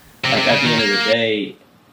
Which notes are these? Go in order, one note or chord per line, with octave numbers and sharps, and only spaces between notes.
C3
C3
C#3
D#3
A#3